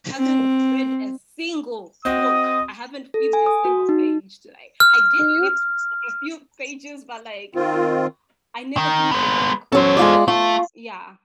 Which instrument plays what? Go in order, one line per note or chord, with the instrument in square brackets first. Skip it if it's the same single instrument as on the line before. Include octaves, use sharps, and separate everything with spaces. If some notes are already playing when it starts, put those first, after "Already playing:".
[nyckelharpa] C4
[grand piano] C4 F#4 [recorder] D#5 [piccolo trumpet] D#6
[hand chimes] A4
G#5
D#6
F#4
D#4
[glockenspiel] F6
[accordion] D#3 C4 F4
[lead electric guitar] D#3
G#3 B3
[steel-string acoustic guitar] F#3 C#4 [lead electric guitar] A4 C5
[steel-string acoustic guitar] G#3 F4 D5
[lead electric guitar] A3 [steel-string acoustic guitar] F4